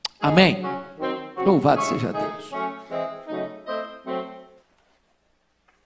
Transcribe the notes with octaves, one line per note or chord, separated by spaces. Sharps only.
A3 D#4 G#4
C#3 F#3 C#4
D#3 F#3 C4
C#3 F#3 C4 F#4
G#3 C#4 E4 G#4 C#5
D#3 A3 D#4 G#4
F#3 A3 C#4
E3 G#3 C4 E4 G#4
C#3 F#3 A3 D#4
A3 C4 E4 C5 D#5
F#3 A3 C4